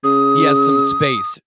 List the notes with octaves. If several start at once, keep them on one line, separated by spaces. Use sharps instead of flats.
C#3 D#6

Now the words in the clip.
he has some space,